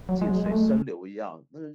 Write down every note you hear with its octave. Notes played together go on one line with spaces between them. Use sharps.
F#3
G#3
F#3
G#3
A3